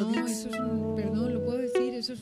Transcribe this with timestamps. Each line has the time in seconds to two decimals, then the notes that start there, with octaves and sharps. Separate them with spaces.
0.14 A3 E4 A#5
0.53 F#2 D#3 E5
1.19 B4
1.75 F#4